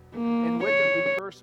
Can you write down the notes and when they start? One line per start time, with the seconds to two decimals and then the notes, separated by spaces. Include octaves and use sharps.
0.15 A#3
0.64 C#5